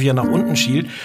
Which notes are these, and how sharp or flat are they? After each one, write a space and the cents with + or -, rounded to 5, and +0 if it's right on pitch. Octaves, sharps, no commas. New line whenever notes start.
A#3 +5 D4 -25